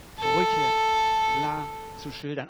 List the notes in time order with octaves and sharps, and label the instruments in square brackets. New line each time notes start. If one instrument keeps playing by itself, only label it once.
[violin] A4